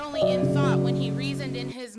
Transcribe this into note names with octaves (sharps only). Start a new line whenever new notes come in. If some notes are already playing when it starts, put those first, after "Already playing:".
D#5
F#3 D5
C#3
F#3